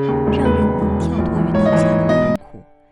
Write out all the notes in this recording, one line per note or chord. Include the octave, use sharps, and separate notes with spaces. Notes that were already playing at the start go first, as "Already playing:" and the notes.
Already playing: C#3
D#2
E1
E1 B4
E1
E1
E3
A#1
E3
G#2 C#5
D#5
E3
C#5
G#2
B2 D#5